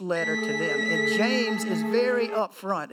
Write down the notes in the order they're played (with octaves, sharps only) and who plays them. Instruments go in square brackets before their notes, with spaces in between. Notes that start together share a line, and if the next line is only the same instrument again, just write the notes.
[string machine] A3 G#4 A4 [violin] B6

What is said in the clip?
letter to them. And James is very upfront